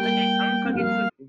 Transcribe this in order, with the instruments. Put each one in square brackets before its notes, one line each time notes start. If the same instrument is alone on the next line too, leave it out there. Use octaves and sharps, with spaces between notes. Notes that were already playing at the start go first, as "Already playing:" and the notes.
Already playing: [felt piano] G3 A#3 [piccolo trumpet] G5
[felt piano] C4
[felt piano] G3 A#3 [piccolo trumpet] F5